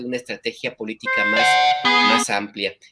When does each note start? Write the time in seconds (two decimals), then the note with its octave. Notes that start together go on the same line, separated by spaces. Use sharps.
1.07 C5
1.37 D5 F#5
1.85 B3 G#4